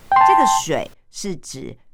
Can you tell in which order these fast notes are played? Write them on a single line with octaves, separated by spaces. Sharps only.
G5 C6 A5